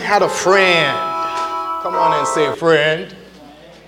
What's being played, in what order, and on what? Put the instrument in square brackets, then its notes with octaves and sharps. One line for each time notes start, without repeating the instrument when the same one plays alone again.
[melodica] G#4 A4 C5
[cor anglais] E4 [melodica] F#4 G#5
[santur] A3 D#4 A#4 [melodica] G4 C5 E5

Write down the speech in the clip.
had a friend. Come on and say, friend.